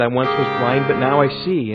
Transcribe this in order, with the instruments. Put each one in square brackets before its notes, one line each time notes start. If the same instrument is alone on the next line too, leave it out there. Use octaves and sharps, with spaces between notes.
[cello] G#2 C#3 [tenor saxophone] A#3 [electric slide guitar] G4 [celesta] G#4 D6 D#6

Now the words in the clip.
I once was blind, but now I see.